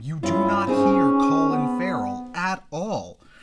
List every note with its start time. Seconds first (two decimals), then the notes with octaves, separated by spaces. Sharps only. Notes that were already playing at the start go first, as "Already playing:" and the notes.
0.23 G2 C#4 E4 F4
0.67 C4 C#4 D#4 G#4
1.50 B3